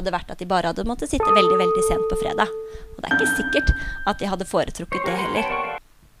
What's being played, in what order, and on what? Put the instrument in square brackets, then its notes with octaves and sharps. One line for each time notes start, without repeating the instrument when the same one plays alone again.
[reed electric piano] A4 D#6
[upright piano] G6
[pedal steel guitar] C5 C#5
G4 A#4 F#5 G#5
B4 F#5 B5 C6
B3 C#5 F#5 G5 A5
A#4 D5 F#5 G5 C#6
A4 F5